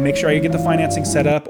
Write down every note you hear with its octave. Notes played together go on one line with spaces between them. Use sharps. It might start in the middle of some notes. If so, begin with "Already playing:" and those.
Already playing: C#5
E3
E3
G2 F5
G2
G2
E3